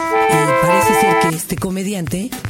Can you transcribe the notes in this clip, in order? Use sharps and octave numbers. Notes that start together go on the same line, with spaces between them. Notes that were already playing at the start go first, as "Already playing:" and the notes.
Already playing: E4
A4 G5
E4
C5
E4 A5
A4
G5
E4
G5